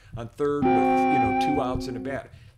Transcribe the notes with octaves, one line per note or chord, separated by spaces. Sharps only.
C4 F#4 G5